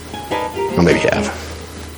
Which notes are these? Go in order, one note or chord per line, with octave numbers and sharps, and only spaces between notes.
G#5
D#4 A#4 B4 D5 G#5 A5
F4 G4 A#4
F3 A#3 G4
A4 A#4 C#5 D#5
D2 A2 G#3 C#4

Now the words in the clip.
Well, maybe you have.